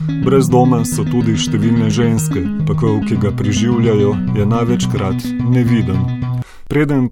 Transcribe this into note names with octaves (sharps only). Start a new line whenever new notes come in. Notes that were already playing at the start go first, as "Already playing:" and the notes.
Already playing: D#3
C#4
F#3
D#3
D#3
C#4
B3
D#3
B3
D#3
B3
D#3
B3
D#3
G#3
D#3
D#3
C#4
G#3
D#3
D#3
C#4
G#3
B2
B2
B3
G#3
B2
B2
B3
F#3
B2
B2
B3
F#3
B2
B2
B3
B3
B2
B3
B2
B3
B2
B3
B2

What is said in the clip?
Brez doma so tudi številne ženske, pa kvel, ki ga preživljajo, je največkrat neviden. Preden